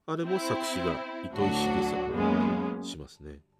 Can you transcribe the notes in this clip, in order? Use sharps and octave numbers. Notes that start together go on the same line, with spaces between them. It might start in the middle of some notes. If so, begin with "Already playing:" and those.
C4 E4
D2 A2 F#3 D4 F#4
F#2 G#3 A#3 B3 C#4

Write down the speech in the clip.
あれも作詞が糸井重里だったりしますね。